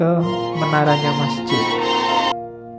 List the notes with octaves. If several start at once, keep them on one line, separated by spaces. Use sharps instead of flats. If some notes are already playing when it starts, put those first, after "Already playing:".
C4 F4 G#4 A#5 C6
B5 C#6
A#5 C6
C4 D#4 F#4 A4 B5 C#6
A#5 C6